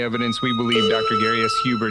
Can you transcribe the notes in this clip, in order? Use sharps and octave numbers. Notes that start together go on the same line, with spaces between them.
D#6
A4 E6 F#7